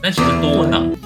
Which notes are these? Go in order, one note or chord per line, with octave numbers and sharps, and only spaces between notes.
E2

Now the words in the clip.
但其实多囊，